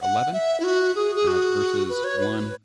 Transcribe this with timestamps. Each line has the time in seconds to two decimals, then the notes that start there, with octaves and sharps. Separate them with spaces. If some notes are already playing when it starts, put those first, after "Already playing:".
0.01 F#5
0.33 E5
0.60 E4
0.64 F#4
0.96 G#4
1.16 G#4
1.27 F#4
1.89 B4
2.04 C#5
2.20 B4